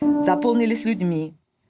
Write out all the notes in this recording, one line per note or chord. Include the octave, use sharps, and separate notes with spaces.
D4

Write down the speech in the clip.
заполнились людьми.